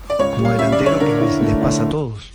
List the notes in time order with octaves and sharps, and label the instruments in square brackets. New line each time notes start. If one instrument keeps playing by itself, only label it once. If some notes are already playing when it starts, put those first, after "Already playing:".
[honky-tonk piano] D5
[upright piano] C#2 [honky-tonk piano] C#5
[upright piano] G3
[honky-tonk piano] F5
[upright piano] C#3 [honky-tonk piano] E5
[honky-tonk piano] D5
[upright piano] D4
[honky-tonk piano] C#5
[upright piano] D3 [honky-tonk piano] A#4
[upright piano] E4
A3
D3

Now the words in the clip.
como delantero que a veces les pasa a todos.